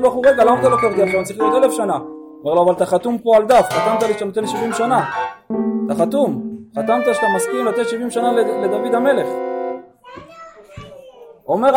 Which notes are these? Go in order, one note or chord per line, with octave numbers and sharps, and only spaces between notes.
G#6
B3
B2
D6
C#7
F#3
C#7
C#4 D#4 A#4 A#5 C6
F#5
F3 G3 A3 D#5
G#3
B2 C#4 A5
G4 A#4 F#5 G#5
F5 C6 C#6 E6 F6
D3
A#5 D#6 E6 F#6 G6 A#6
B4 F5 G5 A5 C#6
A3 A#3 G4
A3
D5
D5
A5
A#4
G4
A#4
C4 F4 F#4 B4 F5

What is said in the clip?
ברוך הוא, רגע, למה אתה לוקח אותי עכשיו? אני צריך להיות אלף שנה. הוא אומר לו, אבל אתה חתום פה על דף, חתמת לי שאתה נותן לי 70 שנה. אתה חתום, חתמת שאתה מסכים לתת 70 שנה לדוד המלך. אומר